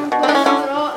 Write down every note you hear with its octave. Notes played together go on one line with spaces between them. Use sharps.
B2
C4
G#3 D4
C#4
D3 C#4